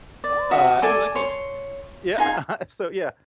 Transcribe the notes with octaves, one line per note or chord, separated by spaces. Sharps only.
D5
F#4 E5 D#6
A4 D5 G#5
C#5 C6
D#4 F4 G#4 G#5